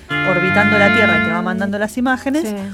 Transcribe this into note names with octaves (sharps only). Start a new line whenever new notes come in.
D3 F4
G2
A3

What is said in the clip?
orbitando la Tierra y te va mandando las imágenes, Sí.